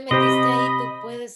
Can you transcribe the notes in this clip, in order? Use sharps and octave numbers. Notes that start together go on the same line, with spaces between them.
C3 G4 C5 D#5 B5